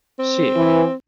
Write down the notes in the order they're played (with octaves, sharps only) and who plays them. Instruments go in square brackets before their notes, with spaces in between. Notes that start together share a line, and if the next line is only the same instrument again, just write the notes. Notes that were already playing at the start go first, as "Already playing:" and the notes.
[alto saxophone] C4
[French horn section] E3